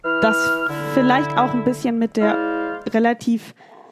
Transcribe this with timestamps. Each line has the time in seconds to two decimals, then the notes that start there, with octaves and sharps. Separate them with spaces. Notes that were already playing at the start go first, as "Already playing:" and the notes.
0.04 E3 E4 F6
0.68 D3 E4
2.21 G#3 E4 C5 D5 F5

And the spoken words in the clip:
das vielleicht auch ein bisschen mit der relativ